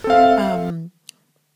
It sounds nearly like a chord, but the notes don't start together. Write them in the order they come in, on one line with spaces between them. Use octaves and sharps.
A4 C4 F5 E5